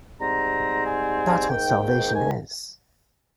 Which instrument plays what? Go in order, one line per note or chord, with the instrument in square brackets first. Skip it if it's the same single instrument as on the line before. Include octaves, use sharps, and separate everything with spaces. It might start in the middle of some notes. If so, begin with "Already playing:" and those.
[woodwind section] G#2 G3 C4 A#5
G#5
G#2 D#3 A#3 G5
G#5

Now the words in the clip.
That's what salvation is.